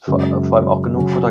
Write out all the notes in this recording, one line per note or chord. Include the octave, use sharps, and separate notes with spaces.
F#2 C#3 G#3
C#3 F#3 C#4 F#4